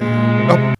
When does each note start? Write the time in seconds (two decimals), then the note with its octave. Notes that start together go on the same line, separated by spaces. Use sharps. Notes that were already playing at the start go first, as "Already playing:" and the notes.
Already playing: A#2 G#3
0.38 C3